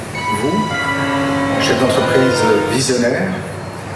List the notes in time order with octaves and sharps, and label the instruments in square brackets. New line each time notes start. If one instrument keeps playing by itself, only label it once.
[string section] B5 [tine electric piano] C#7
[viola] D3 C#4 [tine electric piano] F5 B6
[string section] A2 C4 D#5
[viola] F4 [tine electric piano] B4
[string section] D#4 A#4